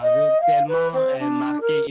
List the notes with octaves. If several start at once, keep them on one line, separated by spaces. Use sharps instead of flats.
D#5
F5
B4
C4
D4
A#4